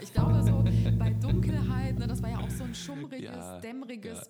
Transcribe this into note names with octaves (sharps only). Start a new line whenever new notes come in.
A#1 A2 D#3
B1